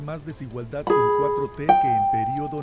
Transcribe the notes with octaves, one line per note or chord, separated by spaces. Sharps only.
G#4 B5
G5